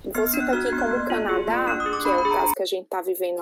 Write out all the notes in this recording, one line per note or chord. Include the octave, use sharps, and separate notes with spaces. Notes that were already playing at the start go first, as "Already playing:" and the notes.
B3 F6
F6
D4
F#6
F#4 F6
G#6
B3
F#6
A#3
F4
G#4
A#3
D4 F#6
D#6
G#4
D6
D4 B5
B5
G#4
A#5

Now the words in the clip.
Vou citar aqui como o Canadá, que é o caso que a gente está vivendo